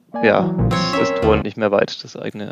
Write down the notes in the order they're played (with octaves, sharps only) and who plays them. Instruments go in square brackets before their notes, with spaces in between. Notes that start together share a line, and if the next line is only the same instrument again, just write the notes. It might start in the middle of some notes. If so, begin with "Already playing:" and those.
[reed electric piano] A#3 D5 G#5
E3 F#3
[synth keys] A#1 A#2 D3
[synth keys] F3 [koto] C4 C#5
[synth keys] C#4 [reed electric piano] A#4 C#5 [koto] E5
[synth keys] D#2 D3 [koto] F3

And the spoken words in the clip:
ja, ist das Tor nicht mehr weit, das eigene.